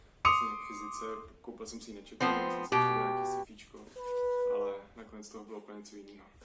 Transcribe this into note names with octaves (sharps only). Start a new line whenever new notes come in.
C6 D6 D#6 C#7 F7
F3 B3 C4
B2 G4
B4